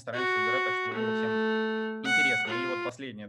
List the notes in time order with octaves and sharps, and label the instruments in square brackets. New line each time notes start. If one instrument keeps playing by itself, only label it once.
[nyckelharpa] F#4
A3
F#5
F4